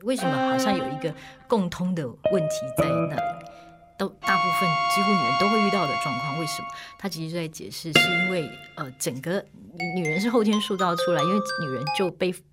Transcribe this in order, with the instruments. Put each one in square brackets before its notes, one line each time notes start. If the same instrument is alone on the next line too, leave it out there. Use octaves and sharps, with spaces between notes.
[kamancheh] C4 G5
[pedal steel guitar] D#5
E3 D5 D#6
F5
[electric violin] F5 C#6
[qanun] F5
[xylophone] F#5
C7
C6
D#6
C5
D6
G6
G#5